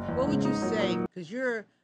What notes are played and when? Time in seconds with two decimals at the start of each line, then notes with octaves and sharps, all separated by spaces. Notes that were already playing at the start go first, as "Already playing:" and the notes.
Already playing: F#1
0.09 E2
0.26 G#2 C#3
0.45 D#4
0.62 A#2 F#3
0.80 F#3